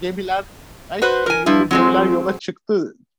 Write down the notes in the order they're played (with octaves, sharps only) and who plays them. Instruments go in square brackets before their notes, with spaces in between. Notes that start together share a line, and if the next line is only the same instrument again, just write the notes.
[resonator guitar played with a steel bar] F#4 B4 C5
A#4 G#5
[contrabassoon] G2 [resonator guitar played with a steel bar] F3 E4
[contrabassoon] F2 [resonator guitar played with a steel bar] F#3 G#3 C4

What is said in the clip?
gemiler ayçiçeği yüklü gemiler yola çıktı